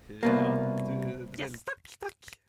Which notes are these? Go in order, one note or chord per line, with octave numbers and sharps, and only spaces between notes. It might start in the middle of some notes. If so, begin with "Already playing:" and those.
C2 B2 A#3